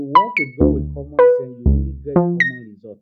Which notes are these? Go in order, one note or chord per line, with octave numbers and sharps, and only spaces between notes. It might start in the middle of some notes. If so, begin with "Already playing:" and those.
B5
C#7
D2
B4
C#2
F3
A#6